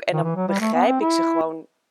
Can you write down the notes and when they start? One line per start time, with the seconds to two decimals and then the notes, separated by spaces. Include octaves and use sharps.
0.13 D#3
0.24 E3
0.36 F#3
0.48 G3
0.60 A3
0.74 B3
0.86 C4
1.00 E4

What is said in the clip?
En dan begrijp ik ze gewoon